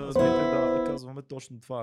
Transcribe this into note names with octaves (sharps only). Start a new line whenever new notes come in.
B3 E4 C5